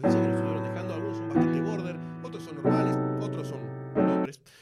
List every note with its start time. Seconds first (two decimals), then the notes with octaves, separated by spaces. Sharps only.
0.03 A2 F#3 B3
1.35 E3 B3 F#4
2.64 C3 F#3 B3 D#4 A4
3.95 F#3 A3 C4 D#4